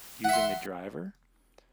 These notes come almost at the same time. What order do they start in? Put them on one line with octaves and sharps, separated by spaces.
F#5 E5 C6